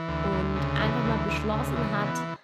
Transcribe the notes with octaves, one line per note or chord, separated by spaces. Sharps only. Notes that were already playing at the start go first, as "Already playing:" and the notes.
Already playing: E3
D2
D2
C#3
E3
D2
D2
C#3
E3
B3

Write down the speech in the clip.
und einfach mal beschlossen hat,